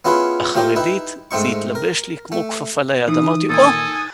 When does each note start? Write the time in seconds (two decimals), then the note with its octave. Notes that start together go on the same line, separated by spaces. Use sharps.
0.05 B3 C#4 E4 F4 G#4 B4
0.55 A3 C4 F4 G4 A#4
0.76 D#4 E4 B4
1.31 G#2 A3 C4 D#4 C#6
1.75 A#4
2.32 A3
3.08 E3 D#4 D#6
3.50 A#2 D#3 A4 G#5 D#6